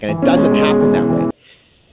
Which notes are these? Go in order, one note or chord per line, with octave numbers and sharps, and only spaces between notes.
E3
B2 C#4
G#3
G#3
B2
E3
E3
E3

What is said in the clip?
And it doesn't happen that way.